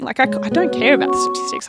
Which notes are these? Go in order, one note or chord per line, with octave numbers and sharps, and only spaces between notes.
G#3 C#5
B3
F#4
C#4
C#6